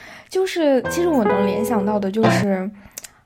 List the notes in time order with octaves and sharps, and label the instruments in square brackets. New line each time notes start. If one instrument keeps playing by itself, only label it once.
[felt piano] E2 C5 G6
[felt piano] E1 [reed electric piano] G#4 B4
[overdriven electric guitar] B1 [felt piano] F#2 C5 [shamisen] C4 E4 F4